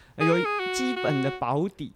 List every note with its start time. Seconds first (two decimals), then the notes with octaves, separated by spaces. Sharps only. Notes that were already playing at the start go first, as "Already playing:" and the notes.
0.21 G#4
0.33 A#4
0.45 G#4
0.59 F#4
0.97 F#4